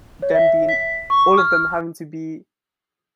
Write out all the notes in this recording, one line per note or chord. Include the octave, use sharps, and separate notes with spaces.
C#5
E5
B6
C#6
F6